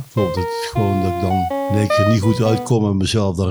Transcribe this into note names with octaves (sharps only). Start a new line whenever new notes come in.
C5
A#4
F4
F#5
C#4
D#5
B4
B3